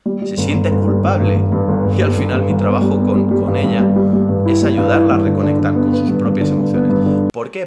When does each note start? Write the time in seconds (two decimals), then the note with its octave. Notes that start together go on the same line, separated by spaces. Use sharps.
0.06 G3
0.22 G3
0.37 G1
0.54 G1
0.71 G1
0.87 G3
1.03 G1
1.20 G2
1.35 G2
1.52 G2
1.68 G1
1.85 G1
2.01 G3
2.17 G1
2.33 G2
2.50 G1
2.67 B3
2.82 G3
2.98 B3
3.15 G3
3.31 G3
3.48 G2
3.63 G2
3.80 G3
3.96 G3
4.13 G3
4.29 G2
4.46 E4
4.62 G3
4.78 G2
4.94 E4
5.10 G2
5.26 D3
5.43 D3
5.59 D3
5.75 B3
5.92 B3
6.08 G2
6.25 G2
6.41 D3
6.57 G2
6.74 B3
6.89 G2
7.06 D3